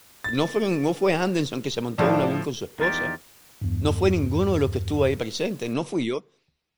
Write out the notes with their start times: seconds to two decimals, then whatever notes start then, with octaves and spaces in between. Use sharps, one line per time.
0.24 A6
1.98 A2 F3 D4
2.79 E2 D#4 F4 G4 D5
3.61 E2 G2